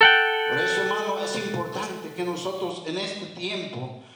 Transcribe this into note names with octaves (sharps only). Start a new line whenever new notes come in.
A4 F#5 G5